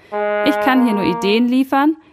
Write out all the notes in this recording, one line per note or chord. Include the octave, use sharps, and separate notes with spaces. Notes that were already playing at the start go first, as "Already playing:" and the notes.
G#3
A#3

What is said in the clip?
Ich kann hier nur Ideen liefern,